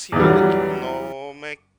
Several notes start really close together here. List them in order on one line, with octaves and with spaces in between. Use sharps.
E2 E3 G3 F#3